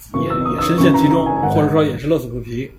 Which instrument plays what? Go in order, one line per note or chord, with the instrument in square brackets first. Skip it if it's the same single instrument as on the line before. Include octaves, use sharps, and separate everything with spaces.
[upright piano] F#2 C#3 E3 C#6
E6
D#6
E6
D#6
F#2 C#3 E3 C#6
A#5
A#5
G#5
G#5
G#2 D#3 F#5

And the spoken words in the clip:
也也深陷其中，或者说也是乐此不疲。